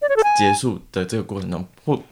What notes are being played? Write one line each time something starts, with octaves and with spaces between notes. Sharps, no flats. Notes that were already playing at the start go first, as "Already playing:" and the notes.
D5
C#5
A4
G#5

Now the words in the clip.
结束的这个过程中，不